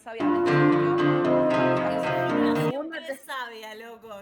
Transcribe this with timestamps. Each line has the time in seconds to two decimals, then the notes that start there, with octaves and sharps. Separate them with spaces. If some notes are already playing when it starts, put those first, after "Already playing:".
0.20 G2 D4 F4
0.46 D3 F3 C4
0.72 G2
0.98 D3 F3 C4
1.24 F2 C4 D#4
1.50 C3 F3
1.77 F2
2.03 C3 F3
2.29 G2 A#3 D4
2.55 D#3